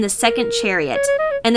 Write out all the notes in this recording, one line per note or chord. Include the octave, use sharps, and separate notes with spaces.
A#4
C#5
C#5
D#5
C#5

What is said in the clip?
the second chariot. And